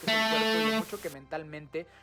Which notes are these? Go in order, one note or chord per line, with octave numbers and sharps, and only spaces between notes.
A3